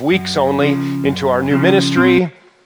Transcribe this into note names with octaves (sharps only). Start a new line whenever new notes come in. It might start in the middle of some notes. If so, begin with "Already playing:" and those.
F#2
C#3 F3
F#2
C#3 F3
A#2 C4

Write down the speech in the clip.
weeks only into our new ministry.